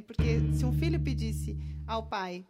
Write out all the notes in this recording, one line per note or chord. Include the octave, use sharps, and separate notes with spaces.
D2 D3 D#3